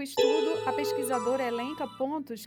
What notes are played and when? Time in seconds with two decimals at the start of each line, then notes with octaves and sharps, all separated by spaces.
0.17 G#4 A4 B4 A5
1.12 B5 D6 E6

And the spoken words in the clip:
estudo, a pesquisadora elenca pontos